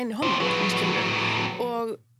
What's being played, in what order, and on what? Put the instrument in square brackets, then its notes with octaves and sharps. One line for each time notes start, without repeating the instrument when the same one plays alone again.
[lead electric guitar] D#2 F3 [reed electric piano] C#4 C5
[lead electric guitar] A2 F#3 [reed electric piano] F3 G#4 B4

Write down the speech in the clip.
eini hommin, skilju og